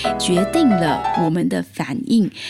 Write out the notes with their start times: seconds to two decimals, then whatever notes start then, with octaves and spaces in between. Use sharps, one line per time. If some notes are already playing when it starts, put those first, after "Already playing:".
0.04 E3 G#3 B3 E5 F#5
0.37 D5 E5
0.54 E5 F#5
0.71 E5 F#5
0.87 G#5 A#5
1.04 G5 A5
1.14 G#5